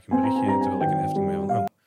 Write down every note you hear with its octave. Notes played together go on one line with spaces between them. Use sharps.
C4 G#5
A#5
G#5
G2 A#5
G#5
G#1 G5
G3
F5